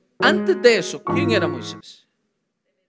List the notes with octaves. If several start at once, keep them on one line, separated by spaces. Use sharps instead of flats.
F#3 G#3
G#2 E3 F4 C#6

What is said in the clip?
antes de eso, ¿quién era Moisés?